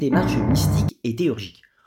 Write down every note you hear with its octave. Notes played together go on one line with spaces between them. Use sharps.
A1 B2 F#3 D4
C#2 G2 D3 D#3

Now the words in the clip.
démarche mystique et théurgique,